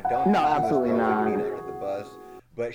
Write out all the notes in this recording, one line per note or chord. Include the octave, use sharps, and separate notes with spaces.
F#5
G#5
F#5
E5
F#4
G#4
F#4
G#4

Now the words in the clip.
don't think No, she was absolutely throwing not. Nina under the bus. But